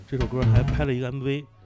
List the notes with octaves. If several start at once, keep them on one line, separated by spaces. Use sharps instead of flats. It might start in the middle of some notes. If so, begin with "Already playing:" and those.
A3
A2
C#3
B1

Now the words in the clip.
这首歌还拍了一个 MV，